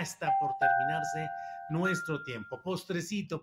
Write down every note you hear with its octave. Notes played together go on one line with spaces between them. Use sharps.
G5
F5 G5 F#6 G6
F6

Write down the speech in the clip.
está por terminarse nuestro tiempo. Postrecito,